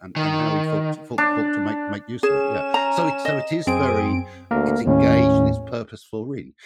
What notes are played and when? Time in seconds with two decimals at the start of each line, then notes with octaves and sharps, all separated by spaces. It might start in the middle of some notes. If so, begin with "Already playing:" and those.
0.16 D#3
1.18 D4
2.23 C#4 G#4 E7
2.74 A#5
3.25 D#5
3.67 F#2 C4 G#4 D7
4.51 D2 A#3 A#4
4.87 D#2 A2 A#3 C#4